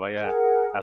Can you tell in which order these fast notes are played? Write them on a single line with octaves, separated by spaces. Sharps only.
G#4 F#5 A#4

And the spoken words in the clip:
vaya a